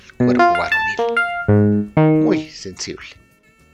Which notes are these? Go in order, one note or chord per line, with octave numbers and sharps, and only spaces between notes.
B2
F4
F5
A5
A#3
F5
G#2
D#3